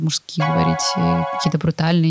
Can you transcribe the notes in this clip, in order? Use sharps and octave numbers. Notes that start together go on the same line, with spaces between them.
C#5 F5 F#5 G#5 B5 C#6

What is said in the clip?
мужские говорить, какие-то брутальные